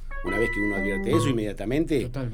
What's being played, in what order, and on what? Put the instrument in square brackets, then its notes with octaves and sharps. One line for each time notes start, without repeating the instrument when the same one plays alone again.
[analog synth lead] C#5
[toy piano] F4 A#4 [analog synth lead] B5 [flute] B6
[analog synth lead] G3
[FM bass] A2 [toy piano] F4 C#6 [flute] B4